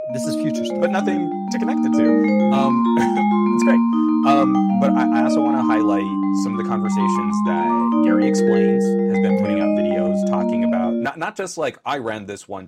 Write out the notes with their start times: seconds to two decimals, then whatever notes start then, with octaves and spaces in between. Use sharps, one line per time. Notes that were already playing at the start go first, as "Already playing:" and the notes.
Already playing: D#5
0.09 A#3
0.24 D#4
0.40 A#3
0.55 F4 D5
0.70 G#3 C5
0.85 G#3 G5
1.00 D4
1.16 F4
1.32 G3
1.48 A#3
1.62 D#4
1.77 A#3
1.93 D#4 D5
2.05 G#3 A#4
2.24 G#3 C5
2.40 F4 G#5
2.55 A#3
2.62 C6
2.71 A#3
2.85 F4 A#5
3.00 G#3 G5
3.16 G#3 G#5
3.31 F4 C6
3.46 A#3
3.62 A#3
3.78 A#3
3.93 D#4
4.09 A#3
4.23 D#4 D#6
4.39 G3 D6
4.55 G3 G5
4.69 A#3 F5
4.85 D#4
5.01 A#3
5.15 A#3 D#5
5.27 D#4 D5
5.39 G#5
5.46 A#3 A#5
5.62 D#4 C6
5.77 G3
5.92 G3
6.08 D4
6.23 G3
6.39 G3
6.53 F4 D6
6.69 G3
6.85 G3
6.92 A#5
7.00 F4 C6
7.15 G#3 D6
7.30 G#3 C6
7.45 F4 A#5
7.57 A#3 A#5
7.69 D6
7.77 A#3 C6
7.92 D#4 D5
8.07 G3 C5
8.22 G3 A#4
8.38 F4 A#4
8.47 G#4
8.54 G3 A#4
8.68 G3
8.85 F4
8.99 G3
9.14 G3
9.30 G#3 C5
9.45 D#4 D5
9.61 G#3 D#5
9.77 F4
9.91 G3
10.07 G3
10.23 F4
10.38 A#3
10.53 A#3 D#5
10.69 A#3 D5
10.84 F4